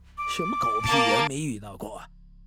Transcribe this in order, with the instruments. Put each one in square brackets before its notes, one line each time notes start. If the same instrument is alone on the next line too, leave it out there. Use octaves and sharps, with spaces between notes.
[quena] D6
[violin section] A#3 A5 D7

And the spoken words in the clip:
什么狗屁人没遇到过？